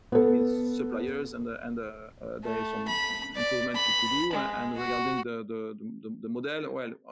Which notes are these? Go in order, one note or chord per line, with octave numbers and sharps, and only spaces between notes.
B3 A4
A3
B5
D5
B5
G#3
F#4